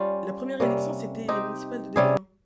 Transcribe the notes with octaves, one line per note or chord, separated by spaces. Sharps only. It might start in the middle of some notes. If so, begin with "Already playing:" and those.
Already playing: G3 C#4 F4
C3 G3 A#3 C#4
C4 D#4 G4
C3 G3 C#4 G#4